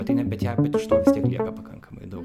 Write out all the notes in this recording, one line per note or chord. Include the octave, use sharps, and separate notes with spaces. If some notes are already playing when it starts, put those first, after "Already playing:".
Already playing: G3
C#4
G2
G2
D3
A3
E2 C#5
C#4
B2
A3